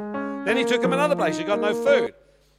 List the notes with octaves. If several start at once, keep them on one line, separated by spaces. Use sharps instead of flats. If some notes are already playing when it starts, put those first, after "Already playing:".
Already playing: G#3
C#4
A#3
F3
D#4
A#3
A#3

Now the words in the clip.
Then he took them another place. He got no food.